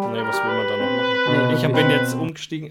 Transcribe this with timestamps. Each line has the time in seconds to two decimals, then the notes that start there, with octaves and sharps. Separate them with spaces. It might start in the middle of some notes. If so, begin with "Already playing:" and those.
Already playing: G3
0.17 A#4
0.33 G4
0.48 B4
0.80 C4
1.27 B2
1.74 C4 B4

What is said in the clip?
Nee, was will man da noch machen? Nee, ich wirklich. bin jetzt umgestiegen.